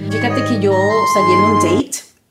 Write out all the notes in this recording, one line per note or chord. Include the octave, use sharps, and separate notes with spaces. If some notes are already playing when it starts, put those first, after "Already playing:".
Already playing: G#2 D#3 G3
C#5
D#5
A#5
C6
G2 D#3 A#3 D#4 G#4